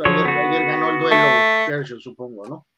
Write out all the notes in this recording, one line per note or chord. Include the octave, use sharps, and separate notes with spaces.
F3 F#3 C#5
B3 F#4
A3